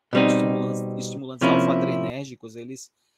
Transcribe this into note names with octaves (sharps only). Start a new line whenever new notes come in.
B2 G3 C4 D#4
C3 F3 A#3 C#4 E4